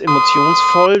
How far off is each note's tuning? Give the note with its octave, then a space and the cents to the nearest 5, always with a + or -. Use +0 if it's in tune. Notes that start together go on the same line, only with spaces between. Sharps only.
C6 -35 D#6 +0